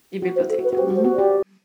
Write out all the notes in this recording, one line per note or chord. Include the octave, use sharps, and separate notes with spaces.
F#4
C5
E4
A4
F#4
B4
F#4
G4 C5
F#4
C5
F#4
G4 D5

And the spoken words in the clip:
i biblioteken. Mm.